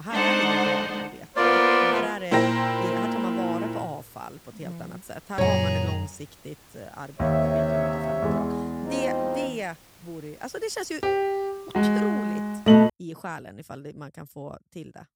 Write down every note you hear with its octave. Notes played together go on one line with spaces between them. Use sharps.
G#3 D4 D#4 A4 C5 F#5
A#3 B3 F4 A#4 C5 D5
A#2 E4 A#4 C5 G5 A#6
F#2 A#2 C#3 F#3 G#4 C#5 F#5 A#5
D#2 C3 C#5 E5
E2 G#3
F3 C4 D#4
G4
G#3 F#4
B2 A3 D#5 F#7